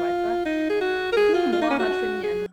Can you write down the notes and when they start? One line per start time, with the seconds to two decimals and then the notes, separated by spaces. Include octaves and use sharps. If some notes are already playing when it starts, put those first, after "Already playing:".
Already playing: F4
0.46 D#4
0.70 G#4
0.81 F#4
1.12 A#4
1.17 G#4
1.35 F4
1.53 F4
1.61 D#4
1.70 C#4
1.79 F#4
2.23 G#4